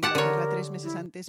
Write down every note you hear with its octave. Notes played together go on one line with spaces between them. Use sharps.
G4 F#5 A5
D3 A#4 C#5
E4